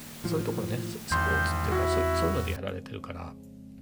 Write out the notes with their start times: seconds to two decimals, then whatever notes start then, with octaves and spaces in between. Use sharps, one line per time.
0.24 A2 F3
1.11 G#1 E2 C6 G6
1.72 E4 F#4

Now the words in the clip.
そういうところね、スポーツっていうかそう、そういうのでやられてるから、